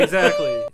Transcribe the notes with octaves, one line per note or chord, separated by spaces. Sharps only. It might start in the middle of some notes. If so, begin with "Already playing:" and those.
D5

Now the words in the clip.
Exactly.